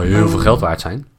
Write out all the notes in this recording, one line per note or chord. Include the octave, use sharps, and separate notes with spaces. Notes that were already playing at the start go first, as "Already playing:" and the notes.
D#3
E3
D#3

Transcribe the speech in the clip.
heel veel geld waard zijn.